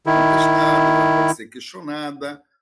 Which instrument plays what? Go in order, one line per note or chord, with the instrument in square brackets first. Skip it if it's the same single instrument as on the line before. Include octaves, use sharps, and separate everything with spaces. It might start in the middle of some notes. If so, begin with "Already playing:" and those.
[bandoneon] D#3 E4